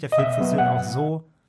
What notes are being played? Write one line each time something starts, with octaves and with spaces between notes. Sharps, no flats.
D#5
B2 E5
F#3 B3
B2 F#5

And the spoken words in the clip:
Der Film funktioniert auch so.